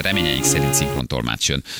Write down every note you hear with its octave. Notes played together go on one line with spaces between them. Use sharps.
D4 F4
C#3 F4 G#4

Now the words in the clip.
Reményeink szerint szinkron tolmács jön,